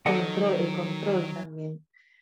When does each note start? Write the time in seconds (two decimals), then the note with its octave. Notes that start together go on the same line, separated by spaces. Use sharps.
0.06 D#3 F#3 A4 D#5 F#5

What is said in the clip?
control, el control también.